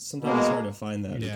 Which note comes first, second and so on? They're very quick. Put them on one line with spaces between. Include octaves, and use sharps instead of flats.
B2 A#3 G#3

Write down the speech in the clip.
Sometimes it's hard to find that Yeah.